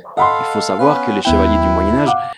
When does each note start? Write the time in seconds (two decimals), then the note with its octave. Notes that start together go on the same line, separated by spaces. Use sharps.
0.17 A4 D#5 F5 F#5 B5 C6
0.79 B3 C#4 B4 F5
1.25 D#2 B3 E4 G5
2.07 F5 F#5 D6